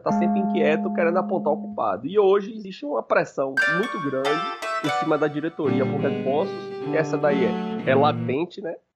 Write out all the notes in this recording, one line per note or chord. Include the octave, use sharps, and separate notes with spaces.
G#3 F5 A5
D5 F6 G6
C#6
F4 G4 A4
A3 E5
B4 D5 F#5
A#2 D3 G3
G#3 B3
G4
D3
F#3 A3
A#2 E3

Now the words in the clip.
Tá sempre inquieto querendo apontar o culpado. E hoje existe uma pressão muito grande em cima da diretoria por reforços, e essa daí é, é latente, né?